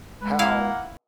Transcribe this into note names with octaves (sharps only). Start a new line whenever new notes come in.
G#3 B4
A#3 E4 F5 F#5